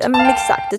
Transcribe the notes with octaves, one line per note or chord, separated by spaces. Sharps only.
A5
F5
G5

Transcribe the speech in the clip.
ja, men exakt, det